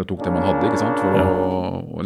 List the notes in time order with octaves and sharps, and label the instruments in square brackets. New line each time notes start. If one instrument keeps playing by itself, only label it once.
[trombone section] A#2 C#3 A#3 C#4 D4